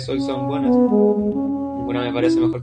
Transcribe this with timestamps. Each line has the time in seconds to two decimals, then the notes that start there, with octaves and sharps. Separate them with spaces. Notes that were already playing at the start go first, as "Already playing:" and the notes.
0.12 C#4
0.64 B3
0.90 G#3
1.16 G#3
1.33 C#4
1.51 C#4
2.20 E4